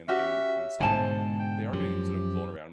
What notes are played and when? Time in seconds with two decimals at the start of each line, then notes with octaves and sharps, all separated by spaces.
0.08 C#4 F#4 G4 E5
0.80 G#2 B2 D3 C5 G#5 A5
1.39 G5
1.73 F#2 F3 G4